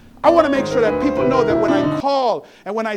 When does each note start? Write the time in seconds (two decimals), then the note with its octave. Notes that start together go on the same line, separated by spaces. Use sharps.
0.24 G#1 D5
0.39 C#5
0.55 G#2 D#3 C5
0.71 A#4
0.86 D2 B4
1.02 C5
1.17 C3 D#3 B4
1.33 A#4
1.49 E1 E4
1.68 D4
1.80 D3 D#4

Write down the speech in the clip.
I want to make sure that people know that when I call and when I